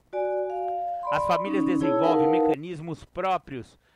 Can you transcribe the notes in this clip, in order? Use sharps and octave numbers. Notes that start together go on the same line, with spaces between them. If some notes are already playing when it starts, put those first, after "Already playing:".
F#4 D5 G#5
F5
D5 B5 C6
C#4 D#4
E4 G#4 C#5 A5 E6
D#4 A#4 B4 F5 F#5 A5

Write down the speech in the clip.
As famílias desenvolvem mecanismos próprios